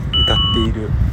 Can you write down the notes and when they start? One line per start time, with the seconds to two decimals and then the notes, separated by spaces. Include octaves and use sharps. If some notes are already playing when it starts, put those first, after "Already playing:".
0.14 E6 F#7
0.36 C#6 F#7